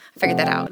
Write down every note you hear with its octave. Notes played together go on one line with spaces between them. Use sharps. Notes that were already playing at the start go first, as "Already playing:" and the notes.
C3 F3 A3 F#5
G5